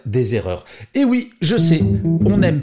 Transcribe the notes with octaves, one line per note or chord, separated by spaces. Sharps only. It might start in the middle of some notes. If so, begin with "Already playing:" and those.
E3
E2 G#2 G3
E3
G1 D2 G#2 G#3
A1 F2 A#2